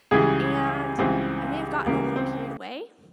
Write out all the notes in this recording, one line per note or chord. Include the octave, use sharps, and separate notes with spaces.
C#2 C#3 E3 G3 G#4
C#2 C#3 E3 G3 C4
C#2 C#3 E3 G3 A#3
C4